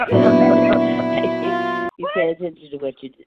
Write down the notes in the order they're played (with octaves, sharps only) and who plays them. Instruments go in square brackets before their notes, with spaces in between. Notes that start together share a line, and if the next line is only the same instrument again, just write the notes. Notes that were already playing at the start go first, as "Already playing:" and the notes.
[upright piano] A#2 F#3 B3 D4 [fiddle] E4
[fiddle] E4
F4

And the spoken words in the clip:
Yeah. you, you pay attention to what you